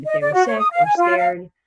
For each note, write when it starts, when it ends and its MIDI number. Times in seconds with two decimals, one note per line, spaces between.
0.06 0.16 75
0.20 0.32 74
0.33 0.44 66
0.47 0.58 73
0.59 0.67 87
0.71 0.84 77
0.85 0.95 80
0.97 1.13 65
1.17 1.27 77